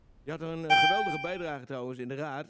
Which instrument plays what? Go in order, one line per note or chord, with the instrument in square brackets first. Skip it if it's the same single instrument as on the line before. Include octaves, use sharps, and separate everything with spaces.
[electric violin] G5